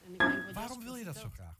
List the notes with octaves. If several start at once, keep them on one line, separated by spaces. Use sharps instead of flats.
G#6